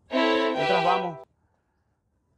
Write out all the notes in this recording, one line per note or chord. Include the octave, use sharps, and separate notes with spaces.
C4 E4 A4 C#5
G4 B4 E5 G5